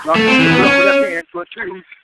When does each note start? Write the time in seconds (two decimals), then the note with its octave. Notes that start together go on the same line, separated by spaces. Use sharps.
0.15 A3
0.27 C4
0.39 E3
0.51 B3
0.63 C#4